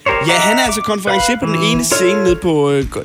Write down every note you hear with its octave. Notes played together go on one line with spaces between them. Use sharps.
G4 A#4 C5 C#5
D#5 E5 F#5 A#5 D6
D6
B4 F5 B5
E3
F4 A4 C#5 F6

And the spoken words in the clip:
Ja, han er altså konferencier på den ene scene nede på, øh,